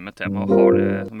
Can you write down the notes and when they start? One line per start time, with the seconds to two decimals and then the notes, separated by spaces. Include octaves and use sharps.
0.25 G2
0.48 G3 C4 F4 A#4
0.72 G2